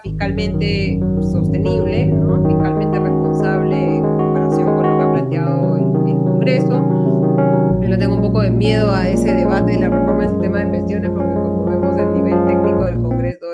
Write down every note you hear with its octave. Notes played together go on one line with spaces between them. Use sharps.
G#1
F#2
F#3
D#3
G#1
F#2
F#3
D#3
G#1
F#2
F#3
D#3
G#1
F#2
F#3
D#3
D#3
G#3
F#4
C#4
D#3
G#3
F#4
C#4
D#3
G#3
F#4
C#4
D#3
G#3
F#4
C#4
C3
D#3
C#4
F#3
C3
D#3
C#4
F#3
C3
D#3
C#4
F#3
C3
D#3
C#4
F#3
A#1
A#2
C#4
G#3
A#1
A#2
C#4
G#3
A#1
A#2
C#4
G#3
A#1
A#2
C#4
G#3
F#2
F3
C#4
G#3
F#2
F3
C#4
G#3
F#2
F3
C#4
G#3
F#2
F3
C#4
G#3
A#1
A#2
C4